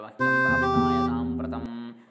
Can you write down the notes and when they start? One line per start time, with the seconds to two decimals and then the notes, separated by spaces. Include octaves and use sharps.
0.19 C3 C5
0.48 E2
0.62 G4
0.76 E2